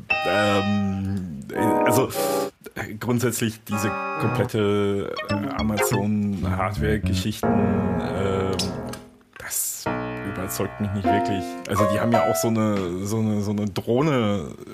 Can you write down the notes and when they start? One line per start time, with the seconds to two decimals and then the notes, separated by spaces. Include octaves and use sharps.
0.10 D#5 G5 E7
1.56 A#2 G#3 B3 D4 D#4
2.14 G2 C#3 E3 C#4 G4
3.71 G3 C#4 D#6
4.15 B2 D#3
5.16 D#5 C#6
5.29 G#2 D4 E7
5.44 C#3
5.58 D2 C#6
5.77 F#4 G#4 A#4 C5 F5 G5
5.91 B2 A5
6.42 F#2
6.61 G#2
6.77 D2
7.03 F#2
7.43 E1 A#1 A#3
9.86 B1
11.04 C4 F4 A#4
11.76 C#5 D#5 C6 C#6
12.14 E5 F#5